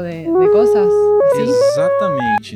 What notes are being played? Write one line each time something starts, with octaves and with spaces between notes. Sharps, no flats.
E4
F#4
G#4
C#5
B4
B4
C#5
D5
C#5
G#5